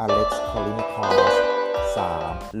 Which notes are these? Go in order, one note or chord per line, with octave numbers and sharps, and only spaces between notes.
A3 D5
D4
E3
E3
B3 C5
B4
C5
D4 B4
G3
G3
F3
F3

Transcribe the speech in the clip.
อเล็กซ์ คอลินิคอส 3.